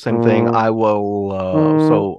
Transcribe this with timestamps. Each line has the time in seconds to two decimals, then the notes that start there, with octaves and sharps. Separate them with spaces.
0.10 A#2
1.53 D#3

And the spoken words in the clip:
same thing. I will uh so